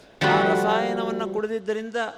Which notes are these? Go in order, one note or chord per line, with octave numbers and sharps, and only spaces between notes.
F3 G3 A3 F#4 B5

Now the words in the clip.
ಆ ರಸಾಯನವನ್ನು ಕುಡಿದಿದ್ದರಿಂದ